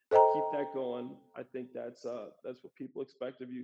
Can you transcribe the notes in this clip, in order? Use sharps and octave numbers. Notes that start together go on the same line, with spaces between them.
A4 C5 D#5 G5 A#5